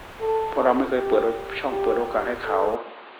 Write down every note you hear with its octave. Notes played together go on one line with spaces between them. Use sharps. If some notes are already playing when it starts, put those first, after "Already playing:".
A4
G4
G4
A4